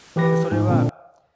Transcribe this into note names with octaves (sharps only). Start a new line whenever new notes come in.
E3 G4 B4 A#6
G#2
A#2 D3 C4 D4